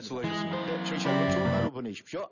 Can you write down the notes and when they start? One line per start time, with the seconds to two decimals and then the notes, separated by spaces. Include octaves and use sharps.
0.24 E3 G#3
0.51 F#2 C5
1.05 C#3 F#3 G4 C5 D5 E5 B5
1.28 G1 F#2
1.45 G2 C3 A#3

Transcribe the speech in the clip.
네, 수고하셨습니다. 네, 정치 여러분 좋은 하루 보내십시오.